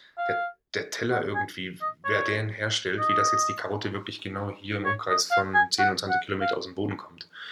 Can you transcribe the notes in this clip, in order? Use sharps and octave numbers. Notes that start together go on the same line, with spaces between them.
F5
F#5
G#5
D#5
C#5
D#5
C#5
D#5
F5
G#5
F#5
F#5
F5